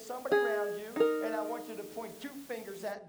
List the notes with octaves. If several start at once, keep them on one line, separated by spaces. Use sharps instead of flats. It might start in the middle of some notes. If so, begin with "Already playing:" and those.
G#4
D#4 A#4